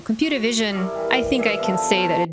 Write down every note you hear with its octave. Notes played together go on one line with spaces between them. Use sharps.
F#4
G3 E4 A#4
D#3 E3 G3
G3 G#4 E5
D3 F3 B3
C5 C#5 F5 A5